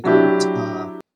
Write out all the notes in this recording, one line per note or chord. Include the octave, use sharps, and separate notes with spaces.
F#3 D4 E4 G4